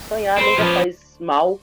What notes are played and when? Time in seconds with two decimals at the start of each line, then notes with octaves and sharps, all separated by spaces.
0.38 C4 B4 C5
0.58 F3 B3 C#4 G4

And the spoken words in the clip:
Sonhar nunca faz mal,